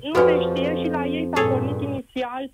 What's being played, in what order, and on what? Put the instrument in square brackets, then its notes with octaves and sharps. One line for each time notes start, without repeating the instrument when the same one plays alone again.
[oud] F2 C#4 [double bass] F3 [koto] B3 G4 [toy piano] F#4 B4 D5
[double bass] G2 A#2 [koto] G#4 A4 C#5